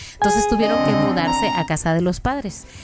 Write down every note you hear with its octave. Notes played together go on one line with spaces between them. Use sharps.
G#4 G#5
D3 C4 D#5
A#5